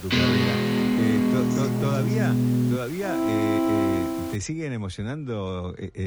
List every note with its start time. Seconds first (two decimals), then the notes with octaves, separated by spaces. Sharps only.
0.12 B2 G#3
3.05 C4 E4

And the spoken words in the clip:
tu carrera, eh, todavía, todavía te siguen emocionando